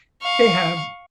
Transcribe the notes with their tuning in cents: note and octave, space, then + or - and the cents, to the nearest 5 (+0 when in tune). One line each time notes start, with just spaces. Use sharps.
F5 +15 C#6 -5